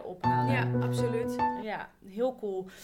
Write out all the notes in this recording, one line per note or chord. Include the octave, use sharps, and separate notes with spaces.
B2 A5
B2
B3
B3
B3
A5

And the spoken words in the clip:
ophalen. Ja, absoluut. Ja, heel cool.